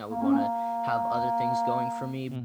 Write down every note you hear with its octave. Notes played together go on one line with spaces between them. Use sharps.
A#3
C#4
A#3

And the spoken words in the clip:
I would want to have other things going for me, mm-hmm.